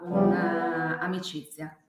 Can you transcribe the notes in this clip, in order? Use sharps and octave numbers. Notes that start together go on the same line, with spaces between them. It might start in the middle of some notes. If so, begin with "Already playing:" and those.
E2 C#3 G3 B3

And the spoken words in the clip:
un'amicizia,